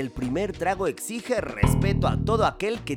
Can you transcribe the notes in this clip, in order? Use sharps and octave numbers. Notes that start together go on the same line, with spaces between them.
D#1 C3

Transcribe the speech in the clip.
el primer trago exige respeto a todo aquel que